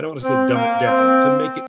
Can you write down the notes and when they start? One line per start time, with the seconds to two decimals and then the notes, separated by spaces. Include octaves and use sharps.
0.21 C4
0.55 A#3
0.86 C4